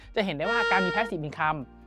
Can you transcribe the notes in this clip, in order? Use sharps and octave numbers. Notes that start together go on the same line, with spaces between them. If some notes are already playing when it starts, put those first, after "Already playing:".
A#4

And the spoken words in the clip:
จะเห็นได้ว่าการมี passive income